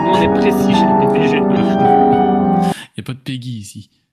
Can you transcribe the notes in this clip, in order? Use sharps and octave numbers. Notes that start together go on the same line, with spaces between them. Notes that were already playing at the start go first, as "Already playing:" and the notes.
Already playing: E3 G3 B3 G#5 A#5
C#3
B3
G3
E3 A5
C#3
B3
G3
E3 G5
C#3
F#5
B3
F#5
G3
F3